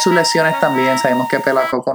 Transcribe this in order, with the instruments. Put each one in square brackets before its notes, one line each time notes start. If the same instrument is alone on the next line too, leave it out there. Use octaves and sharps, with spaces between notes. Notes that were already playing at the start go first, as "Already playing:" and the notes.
Already playing: [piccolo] A#5
[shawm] E4
C#4
E4
E4